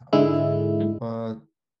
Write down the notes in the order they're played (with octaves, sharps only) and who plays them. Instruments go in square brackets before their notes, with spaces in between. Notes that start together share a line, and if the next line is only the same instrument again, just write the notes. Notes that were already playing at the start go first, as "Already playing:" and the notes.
[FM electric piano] G#2 D3 G#3 E4